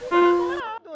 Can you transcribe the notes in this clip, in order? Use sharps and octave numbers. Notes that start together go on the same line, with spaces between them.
F4